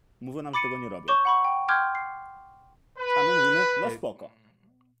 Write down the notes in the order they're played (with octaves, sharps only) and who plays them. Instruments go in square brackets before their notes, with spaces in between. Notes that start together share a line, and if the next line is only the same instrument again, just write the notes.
[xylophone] B5 D6 A6 C#7 D#7
C#5 C#6 D6 G6 E7 G7
F#5 B5 C#6
G5
G5 C6 D6 F6 G6 G#6
C7
[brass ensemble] B4